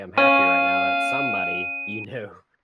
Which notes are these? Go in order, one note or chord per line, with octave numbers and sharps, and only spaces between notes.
C#4 F5 D#7